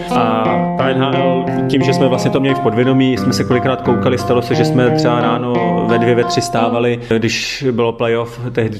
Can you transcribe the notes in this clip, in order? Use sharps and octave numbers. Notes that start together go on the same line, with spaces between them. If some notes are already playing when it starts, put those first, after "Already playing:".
Already playing: F3
B3
F3
C3
F3
C3
F3
G#3
F4
F4
G2
F4
G2
F4
D#3
D#3
B3
F3
F4
F4
B3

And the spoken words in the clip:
A ta NHL tím, že jsme vlastně to měli v podvědomí, jsme se kolikrát koukali, stalo se, že jsme třeba ráno ve dvě, ve tři stávali, když bylo playoff, tehdy